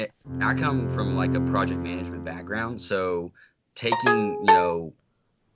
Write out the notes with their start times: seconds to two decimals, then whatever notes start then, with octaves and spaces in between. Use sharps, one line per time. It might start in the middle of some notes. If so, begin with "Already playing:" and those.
0.27 F2 C3
3.92 A#5
4.06 G#4
4.48 A4